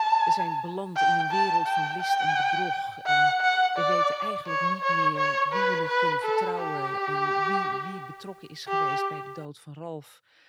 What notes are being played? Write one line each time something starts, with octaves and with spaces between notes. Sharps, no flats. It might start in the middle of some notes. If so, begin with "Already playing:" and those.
Already playing: A5
G5
A5
G5
G5
F#5
F#5
D5
C#5
C#5
C#5
B4
B4
A4
G4
G4